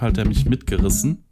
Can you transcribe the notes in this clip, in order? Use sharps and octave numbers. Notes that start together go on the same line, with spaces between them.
F#3
E3
C#3
D#3
G#3
F#3
G#3